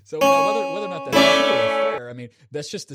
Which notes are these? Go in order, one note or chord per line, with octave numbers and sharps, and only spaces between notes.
C#4
A3 C#4 E4 D5